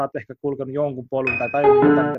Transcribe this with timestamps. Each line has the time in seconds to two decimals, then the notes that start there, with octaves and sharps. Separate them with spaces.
1.27 D#7
1.64 G#4
1.82 D3